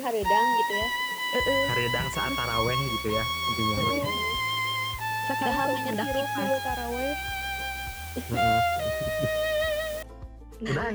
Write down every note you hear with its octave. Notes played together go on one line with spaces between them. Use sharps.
A#5
B5
B5
C#6
C#6
C6
A5
G#5
G5
F5
D#5